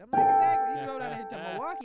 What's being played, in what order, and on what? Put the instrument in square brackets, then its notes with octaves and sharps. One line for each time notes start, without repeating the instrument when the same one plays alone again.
[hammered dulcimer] A4 G5